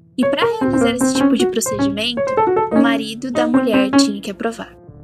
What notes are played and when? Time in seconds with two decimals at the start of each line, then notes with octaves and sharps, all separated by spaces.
0.23 C#5
0.42 A#4
0.61 C4
0.73 C4
0.81 A#3
1.01 C4
1.15 C4
1.20 C#4
1.40 F#4
1.66 C5
1.79 C#4
2.17 C#5
2.27 C5
2.37 A4
2.47 F#4
2.56 A4
2.71 D#4
2.75 C#4
3.35 D#4
3.54 C4
3.74 C4
3.93 C#4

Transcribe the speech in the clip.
e para realizar esse tipo de procedimento, o marido da mulher tinha que aprovar.